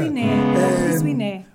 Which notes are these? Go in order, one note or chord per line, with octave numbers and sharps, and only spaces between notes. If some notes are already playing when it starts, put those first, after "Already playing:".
C#3 G#3 B3